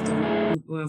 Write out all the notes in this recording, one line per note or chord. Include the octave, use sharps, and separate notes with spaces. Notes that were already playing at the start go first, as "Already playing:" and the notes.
Already playing: F#2 D3 A3
E4 G#4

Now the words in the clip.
to była